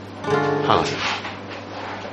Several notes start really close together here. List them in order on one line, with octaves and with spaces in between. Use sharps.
D4 G#3 D3 F4 F#4